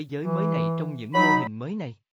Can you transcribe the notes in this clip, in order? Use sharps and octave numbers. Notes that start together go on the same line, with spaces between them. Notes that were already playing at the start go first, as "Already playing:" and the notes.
E3
F#3 D#4 B5